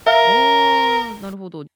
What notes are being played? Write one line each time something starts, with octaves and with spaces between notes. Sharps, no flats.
A#4 E5 F5